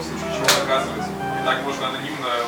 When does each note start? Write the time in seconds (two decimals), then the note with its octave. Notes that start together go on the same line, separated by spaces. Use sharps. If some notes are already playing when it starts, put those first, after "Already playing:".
Already playing: D#2 E3
0.14 G3
0.22 E5
0.33 C#3 D#5
0.45 D5
0.57 E3 C#5
0.78 D#2 F5
0.99 G3 F#5
1.20 C#3 G5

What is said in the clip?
в случае чего наказывать. И так можно анонимно,